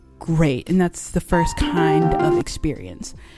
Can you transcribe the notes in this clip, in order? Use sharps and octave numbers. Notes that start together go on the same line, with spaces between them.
A#5
D4
G4
D#2
F4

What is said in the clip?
great. And that's the first kind of experience.